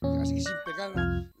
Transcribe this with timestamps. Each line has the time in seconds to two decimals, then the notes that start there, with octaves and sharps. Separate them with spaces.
0.02 E2 A#2 C#4
0.46 D5 F#6 A#6
0.66 C#6 G6
0.95 C2 F2 F4 F6 G#6